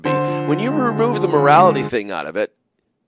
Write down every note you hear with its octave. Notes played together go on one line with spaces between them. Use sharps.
D3 C5
F3
D3
G#3
D3
F3
D3
G#3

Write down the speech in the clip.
be when you remove the morality thing out of it